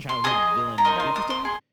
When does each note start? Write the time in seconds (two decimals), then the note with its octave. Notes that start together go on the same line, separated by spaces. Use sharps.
0.09 C6
0.24 G#4 D#5 D#6
0.78 A#5
0.85 D#4 A#4 D#5 C6
1.00 C6
1.16 D#6
1.30 C6
1.45 G#4